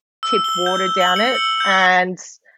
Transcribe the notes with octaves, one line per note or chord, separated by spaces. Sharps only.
E6
G7
G6
F#7
C#7
E6
G6